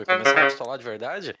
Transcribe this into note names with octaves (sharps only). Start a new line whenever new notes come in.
F#3
C#3
D#3
C#3